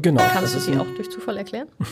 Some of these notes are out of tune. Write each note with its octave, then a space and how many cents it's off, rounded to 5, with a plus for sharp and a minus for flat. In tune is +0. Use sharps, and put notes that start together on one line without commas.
F#4 -25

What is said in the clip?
Genau. Kannst du sie auch durch Zufall erklären?